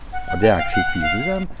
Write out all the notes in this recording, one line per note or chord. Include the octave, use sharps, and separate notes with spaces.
F#5
F#5
G5
F5
F#5
F5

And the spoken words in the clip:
A Deák szikvíz üzem.